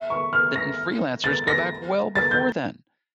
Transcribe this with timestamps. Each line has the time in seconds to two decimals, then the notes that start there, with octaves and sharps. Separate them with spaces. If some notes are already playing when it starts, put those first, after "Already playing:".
Already playing: E5
0.10 C#6
0.33 F6
0.56 A#6
1.24 A6
1.47 A#6
2.15 A6
2.31 G6